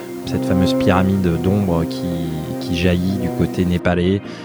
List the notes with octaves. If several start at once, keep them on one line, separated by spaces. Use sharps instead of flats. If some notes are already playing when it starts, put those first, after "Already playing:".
C3 C4
B2 B3
C3 C4
B2 B3